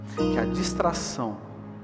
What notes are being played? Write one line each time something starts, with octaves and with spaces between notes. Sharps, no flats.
B1 F#3 D#4 F4 A#4 D#6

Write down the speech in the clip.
Que a distração